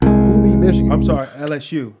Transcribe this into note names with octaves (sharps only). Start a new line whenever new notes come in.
C2 G#3